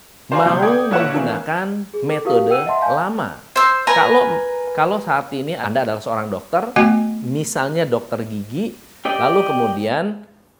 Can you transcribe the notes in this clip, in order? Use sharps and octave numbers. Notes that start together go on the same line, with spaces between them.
F#4 C5 D5 F5 G#5 A#5
F#1 C2 F#2 D3 D#6 G6
A4 D5 G5 D#6 G#6
A#1 E4 C#5 F#5 F#6 E7
D#3 E3 A#3 C#4
G#4
A4
E4 F#4 G4 A#4 F5 D#6
F#5 G5 E6 D#7
D#5 E5 F#5 A5 C6
F5 G#5 A5 G6
C5 E6
A#4 B4 G#5 A#5
A3 B3 F#4 D#5 F#5 G#5
G4 D5 D#5 G5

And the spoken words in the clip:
mau menggunakan metode lama. Kalau kalau saat ini Anda adalah seorang dokter, misalnya dokter gigi, lalu kemudian